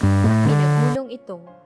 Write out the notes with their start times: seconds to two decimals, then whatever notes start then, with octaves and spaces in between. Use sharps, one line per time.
0.03 G2
0.24 A2
0.45 D3